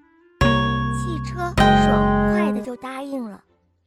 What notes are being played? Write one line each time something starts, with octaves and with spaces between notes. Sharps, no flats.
C2 A#3 C#5
F#1 G#3 D#5 G5